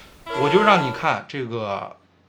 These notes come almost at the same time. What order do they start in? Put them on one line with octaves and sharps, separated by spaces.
E4 C#5 A#4 D4